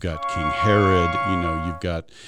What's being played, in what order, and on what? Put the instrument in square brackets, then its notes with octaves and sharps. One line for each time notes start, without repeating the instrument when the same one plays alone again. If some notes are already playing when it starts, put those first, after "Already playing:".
[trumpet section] C#4 F5 C#6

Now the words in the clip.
got King Herod, you know, you've got